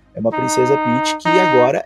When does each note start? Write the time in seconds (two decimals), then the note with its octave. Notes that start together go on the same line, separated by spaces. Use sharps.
0.33 D#4
1.26 D#4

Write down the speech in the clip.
É uma princesa Peach que agora